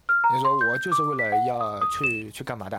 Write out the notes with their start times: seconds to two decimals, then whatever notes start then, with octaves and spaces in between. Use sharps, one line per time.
0.09 F6
0.24 A#5
0.45 C6
0.61 G6
0.92 D6
1.19 B6
1.32 F#5
1.61 D#6
1.81 D#6
2.04 E7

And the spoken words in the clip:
你说我就是为了要去去干嘛的？